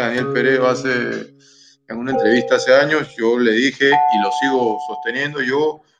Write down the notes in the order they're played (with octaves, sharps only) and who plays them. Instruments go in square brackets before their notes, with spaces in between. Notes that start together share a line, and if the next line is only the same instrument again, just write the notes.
[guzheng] C#3
[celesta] A#4 C5 G5
F#5 A5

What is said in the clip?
a Daniel Pereo hace, en una entrevista hace años, yo le dije y lo sigo sosteniendo, yo